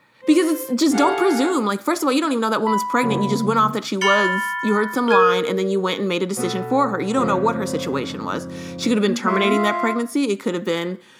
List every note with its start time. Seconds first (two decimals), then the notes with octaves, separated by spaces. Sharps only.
0.23 C5
0.91 G4 A4 F5 F#5 G#5
2.67 B5
3.03 C#3 F#3 A#3
4.01 B5 C6 F6 A6 C#7 G7
5.08 A#4 F6 G#6 D#7
6.36 B2 B3 A4
7.17 F2 G#2 C#3 F3
9.27 F4 E5 F5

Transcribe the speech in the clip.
Because it's just don't presume. Like, first of all, you don't even know that woman's pregnant. You just went off that she was, you heard some line, and then you went and made a decision for her. You don't know what her situation was. She could have been Mm-hmm. terminating that pregnancy. It could have been,